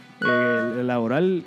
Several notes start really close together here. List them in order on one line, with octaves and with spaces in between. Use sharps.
F#6 C#6 D#5